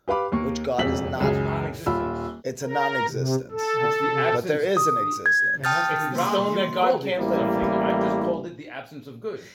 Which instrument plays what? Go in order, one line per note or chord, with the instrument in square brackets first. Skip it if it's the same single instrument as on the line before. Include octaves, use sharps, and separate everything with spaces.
[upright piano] G4 B4 F5 B5 D6
D#2 A#3 C#6
E1 F2 C#3 B6 F#7
C#2 F#2 G#4
D#1 F4 B5 E6
[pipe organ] A#4
C3
A4
[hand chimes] D#6
G#6
G5 A5 D#6 F6 G6 A6
A#3 C6
[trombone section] A1 G3 A#3 E4